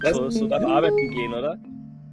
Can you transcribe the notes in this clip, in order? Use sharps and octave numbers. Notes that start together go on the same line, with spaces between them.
G6
A#3
A3
D#5
E4
G#4
C#7
B5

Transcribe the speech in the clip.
so, so darf arbeiten gehen, oder?